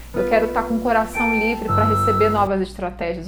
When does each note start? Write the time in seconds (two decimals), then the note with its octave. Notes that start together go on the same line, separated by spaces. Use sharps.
0.14 B3 F4 B4
1.15 A4 G5 D7
1.69 G1 E6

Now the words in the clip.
Eu quero estar tá com o coração livre para receber novas estratégias.